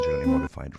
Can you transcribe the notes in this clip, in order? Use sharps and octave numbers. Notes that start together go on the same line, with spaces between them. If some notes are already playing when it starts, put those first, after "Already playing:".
Already playing: B4
C4